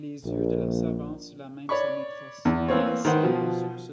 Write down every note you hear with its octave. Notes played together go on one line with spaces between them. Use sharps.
A#1
C#5 D5 B5 C#6
E2
E3 A#3 C4 C#5
D#3 B4 C5 F#5
B2 F3